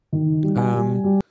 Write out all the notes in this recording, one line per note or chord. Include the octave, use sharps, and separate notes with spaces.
D#3
G3
G#5
G3
G3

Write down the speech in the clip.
Ähm,